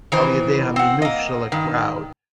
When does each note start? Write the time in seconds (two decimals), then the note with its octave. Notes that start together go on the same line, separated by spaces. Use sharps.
0.12 D#3 E3 C5
0.76 C4 F#5
1.02 A#3 D#5
1.52 G2 D#3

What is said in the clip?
על ידי המינוף של ה-crowd.